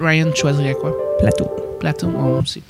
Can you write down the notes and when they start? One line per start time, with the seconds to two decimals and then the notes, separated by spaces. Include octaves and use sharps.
0.23 C5
0.38 G4
0.53 G4
0.68 A4
0.83 C5
0.99 D5
1.14 C5
1.28 A4
1.40 G4
1.52 A4
2.05 E4
2.14 G4
2.24 C5